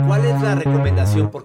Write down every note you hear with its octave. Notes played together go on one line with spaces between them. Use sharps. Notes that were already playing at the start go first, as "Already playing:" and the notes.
Already playing: C#3
C#3
F#2
G#2